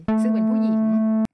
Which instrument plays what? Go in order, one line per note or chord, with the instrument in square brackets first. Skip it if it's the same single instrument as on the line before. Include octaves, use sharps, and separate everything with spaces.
[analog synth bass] A3